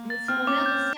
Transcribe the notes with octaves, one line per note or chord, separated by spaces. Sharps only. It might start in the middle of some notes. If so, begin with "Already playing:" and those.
Already playing: A#3
A6
C4 F6
C#4 D6
G6